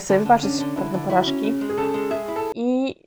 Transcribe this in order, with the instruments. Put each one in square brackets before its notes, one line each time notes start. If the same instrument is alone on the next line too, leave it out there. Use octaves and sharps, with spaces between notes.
[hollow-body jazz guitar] D3
D3
[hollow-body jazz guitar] C#4 [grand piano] D4
[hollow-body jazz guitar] D3
[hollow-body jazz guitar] D3 [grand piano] E4
[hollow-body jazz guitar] D3
[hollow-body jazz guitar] E4 [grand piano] F#4
[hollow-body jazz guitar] C#4
C#3
G#3
[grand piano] G#4
[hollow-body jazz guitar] C#3 [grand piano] A4
[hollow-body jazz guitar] G#3
[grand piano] G#4 [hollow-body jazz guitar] E5
[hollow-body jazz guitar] E4
[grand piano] A4